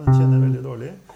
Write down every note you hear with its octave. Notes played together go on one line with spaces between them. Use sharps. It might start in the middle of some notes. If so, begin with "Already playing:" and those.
C3